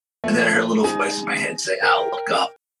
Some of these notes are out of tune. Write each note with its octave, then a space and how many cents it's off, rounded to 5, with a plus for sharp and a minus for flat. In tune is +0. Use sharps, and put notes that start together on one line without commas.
F3 -10 A3 +0
G#3 -35 D#4 +0 G#5 +30
A#4 +0 G5 +0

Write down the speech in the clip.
And then I heard a little voice in my head say, I'll look up.